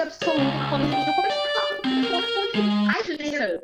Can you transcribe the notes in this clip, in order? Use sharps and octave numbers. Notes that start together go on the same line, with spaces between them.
C#5
C#2
G5
D5
C4
A#4
G#3